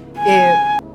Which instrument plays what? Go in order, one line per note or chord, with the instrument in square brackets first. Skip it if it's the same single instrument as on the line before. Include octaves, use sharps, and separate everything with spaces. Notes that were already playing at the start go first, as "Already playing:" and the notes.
[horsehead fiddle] G#5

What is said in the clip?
eh,